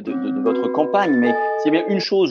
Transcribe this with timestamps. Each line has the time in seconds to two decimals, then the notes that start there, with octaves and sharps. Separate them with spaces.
0.07 C4 C#4
0.46 F#4 B4
1.03 A6
1.24 A4 D#5 G#5